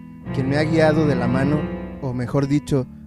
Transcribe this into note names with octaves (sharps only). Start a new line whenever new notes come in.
B1 G2 E3 F3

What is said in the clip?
quien me ha guiado de la mano, o mejor dicho,